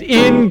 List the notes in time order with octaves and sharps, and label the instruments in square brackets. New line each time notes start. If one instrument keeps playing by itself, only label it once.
[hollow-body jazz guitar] C3 F3 G#3 C4 D#4 C#5